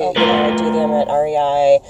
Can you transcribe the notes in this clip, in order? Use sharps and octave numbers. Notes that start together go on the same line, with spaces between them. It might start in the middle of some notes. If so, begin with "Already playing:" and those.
A3 F4 A#4 B4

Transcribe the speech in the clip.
Okay. You know, I do them at REI.